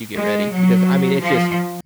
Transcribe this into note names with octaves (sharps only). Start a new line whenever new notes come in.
G#3
F#3
F3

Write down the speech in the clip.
You get ready. Because, I mean, it's just,